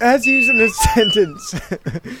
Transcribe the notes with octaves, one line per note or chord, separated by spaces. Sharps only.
E7
A5
F#7